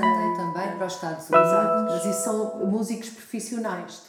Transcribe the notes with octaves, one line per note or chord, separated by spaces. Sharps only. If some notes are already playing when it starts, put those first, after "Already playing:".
B5
B4 E5 E6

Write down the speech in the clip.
Holanda, também, para os Estados Unidos. Exato, mas isso são músicos profissionais.